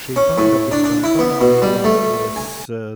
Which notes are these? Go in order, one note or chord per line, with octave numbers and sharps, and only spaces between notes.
C#4
A2
D4
D4
E4
B3
B2
G3
A3
G#5